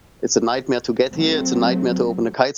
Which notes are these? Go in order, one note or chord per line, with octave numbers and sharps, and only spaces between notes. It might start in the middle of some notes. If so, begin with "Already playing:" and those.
F#3 A3 C4